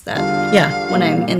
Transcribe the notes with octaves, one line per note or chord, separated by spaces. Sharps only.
E2 D3 G3 D4 F4 F5
A#2 G3 A#3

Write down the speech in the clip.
that. Yeah. When I'm in